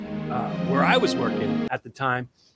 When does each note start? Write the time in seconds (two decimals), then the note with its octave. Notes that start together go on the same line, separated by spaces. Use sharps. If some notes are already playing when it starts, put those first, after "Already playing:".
Already playing: D#2 D#3 G#3
0.44 F#2 F3 C4 D#5
0.79 C5
1.15 G#2 D#3 A#3 G#4